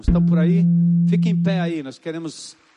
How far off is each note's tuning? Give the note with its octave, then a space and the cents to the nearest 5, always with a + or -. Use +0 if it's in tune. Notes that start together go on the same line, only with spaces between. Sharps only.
F3 -35